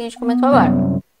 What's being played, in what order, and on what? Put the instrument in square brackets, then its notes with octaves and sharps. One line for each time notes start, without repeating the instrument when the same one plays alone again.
[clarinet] B3
[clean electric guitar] C2 F#2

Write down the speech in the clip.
a gente comentou agora.